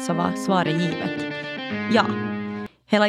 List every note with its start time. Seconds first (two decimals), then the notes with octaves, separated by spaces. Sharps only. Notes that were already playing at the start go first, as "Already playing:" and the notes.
Already playing: C4
0.12 G#3
0.30 G#3
0.47 F3
0.65 F3 D4
0.78 D#3 D4
0.92 C4
1.00 D3
1.05 D4
1.17 D3 D4
1.31 D4
1.44 D4
1.58 C4
1.70 G#2 G#3
1.88 A#2
2.03 A#2
2.06 G#2
2.23 G#2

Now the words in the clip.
så var svaret givet. Ja. Hela